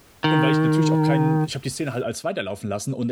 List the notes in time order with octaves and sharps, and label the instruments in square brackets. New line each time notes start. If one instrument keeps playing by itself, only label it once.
[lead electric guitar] D#3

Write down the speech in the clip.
und weil ich natürlich auch keinen, ich habe die Szene halt als weiterlaufen lassen und